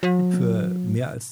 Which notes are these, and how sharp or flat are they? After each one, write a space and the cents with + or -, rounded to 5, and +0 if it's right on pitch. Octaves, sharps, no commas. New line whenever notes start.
F#3 -45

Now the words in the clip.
für mehr als